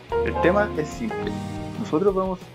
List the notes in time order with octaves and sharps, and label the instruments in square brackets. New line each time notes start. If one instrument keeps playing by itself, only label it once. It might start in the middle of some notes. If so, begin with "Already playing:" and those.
[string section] D#2 D3 F3 C4 F4 [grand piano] A#4
[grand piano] C5
[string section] G2 D#3 A#3 D#4 G4 [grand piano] G#4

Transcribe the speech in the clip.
el tema es simple. Nosotros vamos,